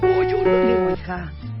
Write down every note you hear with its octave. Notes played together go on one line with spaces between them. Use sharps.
F#4
F#3